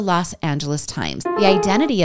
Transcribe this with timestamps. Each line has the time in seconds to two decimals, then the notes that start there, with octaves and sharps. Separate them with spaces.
1.25 F4
1.36 A4
1.47 G#4